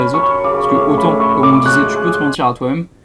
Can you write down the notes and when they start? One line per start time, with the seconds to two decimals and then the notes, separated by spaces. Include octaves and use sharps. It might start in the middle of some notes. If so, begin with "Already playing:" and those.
Already playing: C#4 B5
0.14 F#2 C#6
0.44 C#3 D6
0.74 A2 C#6
0.98 B5
1.05 A2
1.20 C#6
1.35 A2
1.43 D6
1.66 G#3 F#6
1.96 G#3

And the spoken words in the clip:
les autres. Parce que autant, comme on le disait, tu peux te mentir à toi-même,